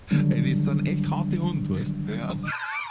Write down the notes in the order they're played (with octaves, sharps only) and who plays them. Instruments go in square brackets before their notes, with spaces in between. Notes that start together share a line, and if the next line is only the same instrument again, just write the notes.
[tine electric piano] D3 D#3 F#3 G3 D4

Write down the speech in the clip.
ey, das sind echt harte Hunde, weißt Ja.